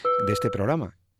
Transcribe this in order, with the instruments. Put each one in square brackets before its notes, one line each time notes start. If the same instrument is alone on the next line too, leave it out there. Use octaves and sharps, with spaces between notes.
[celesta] B4 E6